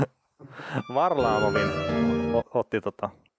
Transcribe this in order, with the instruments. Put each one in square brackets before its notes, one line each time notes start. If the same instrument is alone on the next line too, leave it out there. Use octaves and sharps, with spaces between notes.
[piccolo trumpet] D6
[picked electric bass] F2 D3 D#3 [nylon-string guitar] D#4 G4 B4 [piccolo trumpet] F6
[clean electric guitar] D5 [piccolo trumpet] E5
[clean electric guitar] A#3 [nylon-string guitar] D#4 G4 [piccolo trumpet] G#5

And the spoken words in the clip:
Varlaamovin otti tota,